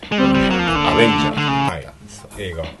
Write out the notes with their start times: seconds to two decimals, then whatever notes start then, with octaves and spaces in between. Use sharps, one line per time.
0.12 G#3
0.18 G3 C4
0.35 G3
0.50 F#3 A#3
0.59 F3
0.68 E3
0.76 D3
1.15 A3
1.38 D3
1.48 C#3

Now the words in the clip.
僕ねアベンジャーズ見に行ったんですよ、映画。